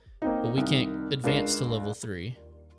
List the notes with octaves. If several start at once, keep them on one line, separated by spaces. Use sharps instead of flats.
A#3 C4 D#4
C2 D#3
C#2 D4 A#4 C7 E7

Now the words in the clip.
but we can't advance to level 3